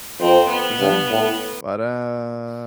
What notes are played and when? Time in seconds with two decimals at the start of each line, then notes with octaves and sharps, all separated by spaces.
0.20 F2 C4
0.49 B3
0.80 G2
1.10 A2